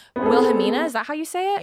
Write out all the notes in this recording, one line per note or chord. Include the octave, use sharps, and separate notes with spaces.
B3 C4 G#4 A4